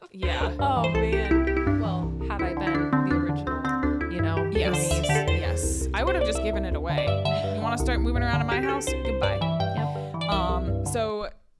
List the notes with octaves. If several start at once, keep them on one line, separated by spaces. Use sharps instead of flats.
D2 C5
D2
G2
E3
C5
C2 A4
C2 G4
G4
C2 E4
C2 G4
E4
G2 D4
E3
C2
C2
D2 E4
D3
E4
D2 D4
D3 C4
E2 D4
D3
D2 C4
D3 C4
D2 D4
D2 E4
G2 E4
E3 G4
D2 A4
D5
D3 C5
D2 E5
D5
D3 G4
A4
E2 C5
E2
C2
C2
C2
C5
C2 D5
C2 E5
C2
D2
D3
D5
G2 E5
D3 E5
G2
D3
C2
C2
G2
D3
D2 G4
G4
D2 A4
C2 C5
C2 C5
G2 D5
E3 E5
G2 G5
D3
G2
E3
D5
C2 E5
C2
G2
D3